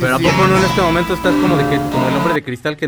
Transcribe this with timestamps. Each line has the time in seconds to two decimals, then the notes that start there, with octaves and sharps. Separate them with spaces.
0.02 C3
0.24 A1 F#2 C#3 F#3 C4
0.54 B1 B3 E4
1.24 B2 D4
1.46 D2 C#3
1.92 F2 A3 D#5 A#5 B5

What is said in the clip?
Pero ¿a sí. poco no en este momento estás como de que como el hombre de cristal que